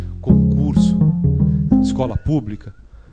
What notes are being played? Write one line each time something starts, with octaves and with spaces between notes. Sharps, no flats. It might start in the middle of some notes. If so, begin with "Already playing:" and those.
Already playing: F1
D#2 C#3 F3 G#3
F1 F3 G#3
D#3
F3
D#2 C#3
D#3 G3
F1 G#3 C4